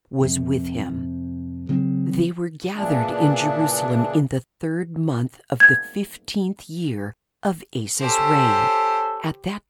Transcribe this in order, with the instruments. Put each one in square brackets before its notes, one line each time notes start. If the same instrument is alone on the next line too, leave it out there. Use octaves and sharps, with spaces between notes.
[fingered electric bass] F2 C3
C#3 F#3 C4
[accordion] A#2 C#3 E3 D4
[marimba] G#6
[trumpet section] C#4 A4 [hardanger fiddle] G4 C5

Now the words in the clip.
was with him. They were gathered in Jerusalem in the third month of the fifteenth year of Asa's reign. At that